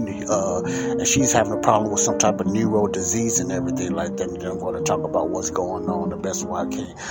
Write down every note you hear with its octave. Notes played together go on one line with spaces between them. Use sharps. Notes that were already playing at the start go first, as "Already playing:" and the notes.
Already playing: D4
G#3
F3
A#3
C3
A#3
A#3
D4
F4
D4
G#3
A#4
D4
G3
G3
G3
A#3
F4
A#3
C3
C3
D4
G3
A#4
F3
A#3
A#3
D#3
D#4
D#4
A#3
D#4
G#4
G3
G3
F4
G#3
C4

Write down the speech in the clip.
uh, and she's having a problem with some type of neuro disease and everything like that. And then I'm going to talk about about what's going on the best way I can.